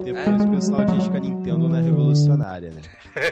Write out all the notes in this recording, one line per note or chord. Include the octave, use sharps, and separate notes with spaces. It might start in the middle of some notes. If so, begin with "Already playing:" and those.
Already playing: F#3
G#3
G#3
F#3
G#3
G#3
F#3
F#3
E3
D3